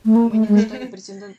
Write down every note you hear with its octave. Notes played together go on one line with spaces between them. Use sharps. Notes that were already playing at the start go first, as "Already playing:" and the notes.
A3
A#3
A3
G#3